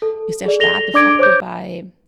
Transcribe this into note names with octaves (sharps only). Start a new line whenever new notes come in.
A4
G#4 D5
A4 A#6 F7 G7
D4 D5 D6 G#6 D7
C5 C#5 D6 G6